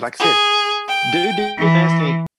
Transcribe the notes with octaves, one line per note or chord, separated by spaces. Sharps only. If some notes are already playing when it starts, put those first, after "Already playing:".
G#4
G5
E3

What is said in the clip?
Like I said, dude didn't ask any.